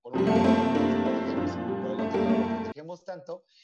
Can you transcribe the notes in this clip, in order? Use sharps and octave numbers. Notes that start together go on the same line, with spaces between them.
C3 F3 G3
A3
A#3
A3 C4
A#3 D4
C4 E4
A#2 F3 D4 F4
G3
A3
G3 A#3
A3